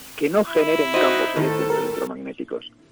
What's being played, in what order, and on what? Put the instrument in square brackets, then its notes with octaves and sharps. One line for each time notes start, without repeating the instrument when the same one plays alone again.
[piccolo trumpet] E4
[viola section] D#4 [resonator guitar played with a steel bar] F#4 D#5 [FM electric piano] C5
[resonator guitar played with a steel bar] A2 D#3 [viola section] A4
[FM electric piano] A#4